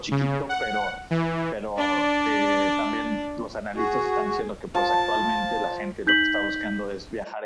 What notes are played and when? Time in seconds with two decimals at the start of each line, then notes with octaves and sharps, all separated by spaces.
0.11 C#3
0.49 F#5
1.11 E3
1.77 D4 D5
3.76 F#4 G#4
4.75 F3 A5
6.07 D#4 G6 B6 F#7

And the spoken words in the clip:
chiquito, pero pero eh, también los analistas están diciendo que pues actualmente la gente lo que está buscando es viajar